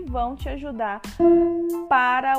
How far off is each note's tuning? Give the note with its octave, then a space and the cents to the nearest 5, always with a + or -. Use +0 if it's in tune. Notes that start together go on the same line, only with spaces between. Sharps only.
F4 -45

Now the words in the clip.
vão te ajudar para